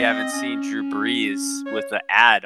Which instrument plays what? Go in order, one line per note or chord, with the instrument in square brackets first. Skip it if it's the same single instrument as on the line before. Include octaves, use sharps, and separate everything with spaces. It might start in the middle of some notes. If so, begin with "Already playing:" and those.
Already playing: [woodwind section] C4 [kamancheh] D#5
[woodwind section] C#4
[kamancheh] C#5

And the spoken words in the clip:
haven't seen Drew Brees with the ad